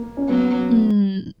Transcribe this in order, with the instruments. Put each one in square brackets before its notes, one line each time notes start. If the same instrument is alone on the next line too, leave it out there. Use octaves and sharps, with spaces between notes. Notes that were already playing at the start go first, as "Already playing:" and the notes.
Already playing: [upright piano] A#3
C#4
[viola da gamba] F#3 A#3 [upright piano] B3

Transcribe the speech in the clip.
嗯，